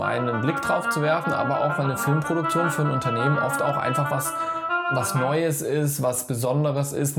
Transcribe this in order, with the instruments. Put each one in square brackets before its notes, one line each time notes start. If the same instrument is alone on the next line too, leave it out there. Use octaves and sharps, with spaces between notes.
[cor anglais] F4
E4
D4
C#4
A#3
A#3
C#4
C#4
C#4
E4
F3
G3
A#3
C#4
D4
E4
C#4
D4
E4
E4
C#4
A#3
C#4
E4
E4
D4
E4
E4
E4
F4
F4
G3
F3